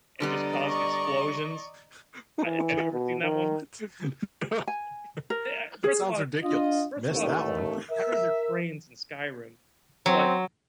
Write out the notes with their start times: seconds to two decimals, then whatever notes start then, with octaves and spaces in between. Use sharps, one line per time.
0.20 D3 G3 B3 D5 D#5 A#5
0.69 C#6
2.45 E3
2.92 B2
3.22 D#3
4.67 G#5
5.30 A#4
5.84 G#4
6.43 D4 F4 D#5
7.11 A1 D#2 A3
7.91 A#4 E5
10.06 F#3 C4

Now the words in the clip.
and just caused explosions. I- Have you ever seen that one? That sounds all- ridiculous. Missed all, that one. Are there trains in Skyrim? But